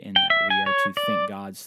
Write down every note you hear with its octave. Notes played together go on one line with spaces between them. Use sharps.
G5
E5
G#5
C#5
D5